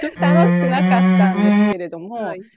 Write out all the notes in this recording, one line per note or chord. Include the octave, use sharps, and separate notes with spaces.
F3
F#3
G#3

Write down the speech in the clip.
楽しくなかったんですけれども、はい。